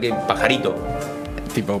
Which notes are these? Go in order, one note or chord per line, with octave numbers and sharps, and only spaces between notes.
D2 D5 G5
D4
C5 F5
D3
D5
A3
F5
D2 D5
D4
D3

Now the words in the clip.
qué pajarito. Tipo